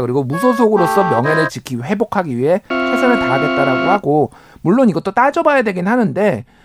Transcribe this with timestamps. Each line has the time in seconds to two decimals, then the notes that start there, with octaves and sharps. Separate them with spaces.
0.33 C#5
0.76 A3 G4
1.24 E4 C5 D#5
2.70 C4 F4 E5 C#6 F6